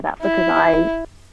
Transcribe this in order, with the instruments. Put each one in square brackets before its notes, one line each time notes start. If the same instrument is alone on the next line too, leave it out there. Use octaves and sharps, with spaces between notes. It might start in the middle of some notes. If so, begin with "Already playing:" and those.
[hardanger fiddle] E4